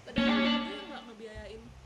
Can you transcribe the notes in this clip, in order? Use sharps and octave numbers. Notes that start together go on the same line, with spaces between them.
A#3 C#4
D4
C#4
D4